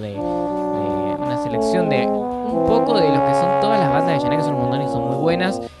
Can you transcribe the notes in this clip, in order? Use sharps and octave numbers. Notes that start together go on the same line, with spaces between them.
F3 D4
F#3
D4
A3 C#4
G#3 C4
B3
E3 C4
D#3 C#4
C#3
B2
D4
C#4
A#2
C4